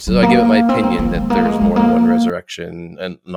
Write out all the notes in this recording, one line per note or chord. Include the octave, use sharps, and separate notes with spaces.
F#3
A#3
C4
A#3
A#3
G#3
A#3
G#3
G#3
A#3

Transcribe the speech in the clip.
So oh, I give it my opinion that there's more than one resurrection and, and